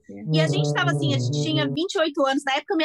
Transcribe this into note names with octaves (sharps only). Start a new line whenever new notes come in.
D#3
C#3
D3
C#3
D3
C#3
B2
D3
C#3